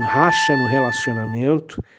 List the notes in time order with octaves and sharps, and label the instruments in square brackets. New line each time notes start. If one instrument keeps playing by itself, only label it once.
[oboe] A5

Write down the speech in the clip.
racha no relacionamento